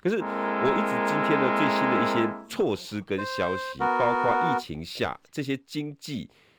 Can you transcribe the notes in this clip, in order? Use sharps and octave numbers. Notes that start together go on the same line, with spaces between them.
G#3 A#3 C4 E4 A4 A#4
C5
B3 F#4 A#4